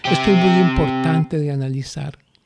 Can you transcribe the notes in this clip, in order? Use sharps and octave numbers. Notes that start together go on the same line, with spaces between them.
C4 G4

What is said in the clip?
Esto es muy importante de analizar.